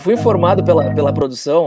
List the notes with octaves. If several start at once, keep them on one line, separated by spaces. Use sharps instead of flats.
G#2 D#3 G#3 B3
D#5